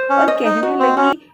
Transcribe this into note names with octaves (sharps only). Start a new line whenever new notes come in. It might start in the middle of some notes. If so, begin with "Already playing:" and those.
Already playing: C5
C#4
D#5
D#4
F#4
C4
C#4 F#4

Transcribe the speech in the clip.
और कहने लगी,